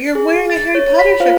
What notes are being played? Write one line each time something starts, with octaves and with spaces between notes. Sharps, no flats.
G#4
A6
C#5
B5 B6
F4 C5 F5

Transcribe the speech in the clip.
You're wearing a Harry Potter shirt.